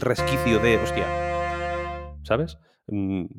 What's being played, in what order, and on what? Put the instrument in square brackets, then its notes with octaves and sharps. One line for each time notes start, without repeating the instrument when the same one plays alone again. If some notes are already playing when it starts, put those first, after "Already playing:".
[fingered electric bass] D2 [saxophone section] F3 F4 C5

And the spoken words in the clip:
resquicio de, hostia, ¿sabes? Mm,